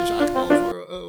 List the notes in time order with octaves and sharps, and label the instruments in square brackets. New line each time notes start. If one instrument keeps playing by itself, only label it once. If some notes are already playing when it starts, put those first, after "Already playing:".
Already playing: [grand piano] F4
[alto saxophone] D4
C4
[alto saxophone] D4 [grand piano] F4